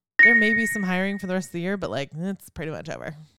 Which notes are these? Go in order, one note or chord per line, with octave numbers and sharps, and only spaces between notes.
A#6 C#7